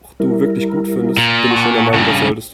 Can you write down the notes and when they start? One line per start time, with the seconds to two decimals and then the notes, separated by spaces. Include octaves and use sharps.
0.20 G3 E4 A#4
1.17 A#2
1.51 F#5 A5 C#6
1.94 G2 C#3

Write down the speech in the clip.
du wirklich gut findest, bin ich schon der Meinung, das solltest